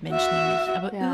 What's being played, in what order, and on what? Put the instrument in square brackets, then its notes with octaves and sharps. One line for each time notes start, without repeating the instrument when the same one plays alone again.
[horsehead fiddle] F#4 E5